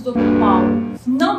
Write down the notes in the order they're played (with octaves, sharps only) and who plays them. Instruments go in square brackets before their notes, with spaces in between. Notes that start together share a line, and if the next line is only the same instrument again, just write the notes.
[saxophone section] D2 G2 [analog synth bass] A#3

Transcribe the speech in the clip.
doutor Paulo, não